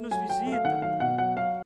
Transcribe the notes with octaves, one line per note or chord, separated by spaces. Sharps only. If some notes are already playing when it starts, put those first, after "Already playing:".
Already playing: A3
F#3 G#5
F#3 G5
A3
F5
D#3 F#5
F#3 F5
B2 F#5
F#3 F#5
F#3 F5